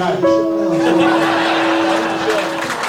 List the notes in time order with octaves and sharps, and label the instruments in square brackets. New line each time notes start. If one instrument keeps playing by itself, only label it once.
[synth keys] E4 C#5